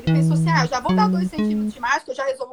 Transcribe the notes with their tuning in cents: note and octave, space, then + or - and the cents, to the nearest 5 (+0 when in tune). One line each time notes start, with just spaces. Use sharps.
E3 -35
F#3 +5
G#3 +35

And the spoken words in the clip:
Ele pensou assim: ah, já vou dar dois centímetros de mais, que eu já resolvo